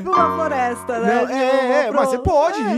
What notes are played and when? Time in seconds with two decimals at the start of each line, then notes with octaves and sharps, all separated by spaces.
0.13 F#2 C6 D6